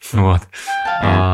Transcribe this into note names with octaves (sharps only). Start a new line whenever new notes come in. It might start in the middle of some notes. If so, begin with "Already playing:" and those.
G5
F5 A5
E2 G#5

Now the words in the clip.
Вот